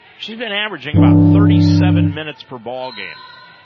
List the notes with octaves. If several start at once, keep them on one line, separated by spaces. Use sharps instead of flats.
G2 E3 D4